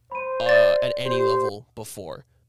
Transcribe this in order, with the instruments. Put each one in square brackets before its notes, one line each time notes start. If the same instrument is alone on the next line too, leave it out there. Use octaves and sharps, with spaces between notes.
[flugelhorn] C5 [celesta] B5 D#7
[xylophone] D5 A6
[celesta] G4 [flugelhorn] C5